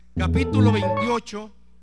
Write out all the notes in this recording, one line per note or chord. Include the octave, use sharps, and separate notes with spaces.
E2
A4
G#2
A5
C#5
C#6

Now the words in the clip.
capítulo 28,